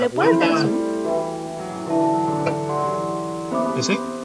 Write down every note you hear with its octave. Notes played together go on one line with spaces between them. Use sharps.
C4 E4 A4 E5 B5
A3
G3
E3 F#4 B4 E5 G5 B5
E3
F#3
E3
D3 E4 B4 E5 A5
E3
F#3
D3
E3 G4 D5 F#5 C6
F#3
E3
B3 G4 C5 E5 B5 D6
B3
C4
C4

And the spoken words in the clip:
¿Le puedes dar zoom? ¿Ese?